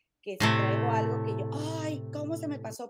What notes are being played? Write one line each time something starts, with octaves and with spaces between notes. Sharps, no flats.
A2 C3 A3